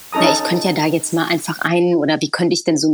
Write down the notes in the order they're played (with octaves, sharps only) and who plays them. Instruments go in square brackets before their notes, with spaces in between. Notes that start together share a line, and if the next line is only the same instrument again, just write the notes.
[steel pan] C#4 D#4 A4 A#5 D#6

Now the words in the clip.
Na, ich könnte ja da jetzt mal einfach ein oder wie könnte ich denn so